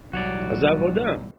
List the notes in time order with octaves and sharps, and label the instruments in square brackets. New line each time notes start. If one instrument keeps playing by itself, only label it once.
[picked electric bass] B1 F#3 [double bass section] A2 E3 G3 [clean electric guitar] F#4 C#5 D5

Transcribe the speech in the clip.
אז זה עבודה,